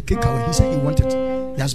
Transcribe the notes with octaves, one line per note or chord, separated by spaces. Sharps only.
A#3
C4
C4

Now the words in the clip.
cake away, he said he wanted. He has